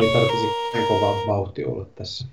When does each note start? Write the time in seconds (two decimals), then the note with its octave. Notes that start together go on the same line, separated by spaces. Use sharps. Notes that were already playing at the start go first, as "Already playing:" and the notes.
Already playing: C#5
0.29 A#4
0.73 A#4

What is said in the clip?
ei tarvitsisi näin kova vauhti olla tässä.